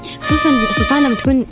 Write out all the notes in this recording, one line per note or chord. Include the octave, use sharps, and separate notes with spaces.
D5 D#5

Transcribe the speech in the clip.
خصوصا سلطان لما تكون